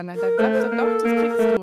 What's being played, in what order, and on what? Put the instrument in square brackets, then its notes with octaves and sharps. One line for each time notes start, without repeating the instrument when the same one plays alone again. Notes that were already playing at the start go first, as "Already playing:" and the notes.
[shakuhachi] A#4
[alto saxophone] A3 [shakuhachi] C5
[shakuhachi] C5
A#4
[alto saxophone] A#3
[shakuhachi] A4
[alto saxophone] A#3 [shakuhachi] A#4
[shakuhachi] A4
A#4
[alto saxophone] A3